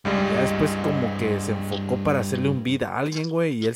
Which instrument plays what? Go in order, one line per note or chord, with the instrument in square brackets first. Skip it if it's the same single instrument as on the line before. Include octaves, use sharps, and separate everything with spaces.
[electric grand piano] C#2 G3 G#3 [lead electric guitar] G2 D#5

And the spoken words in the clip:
ya después como que se enfocó para hacerle un beat a alguien, güey, y él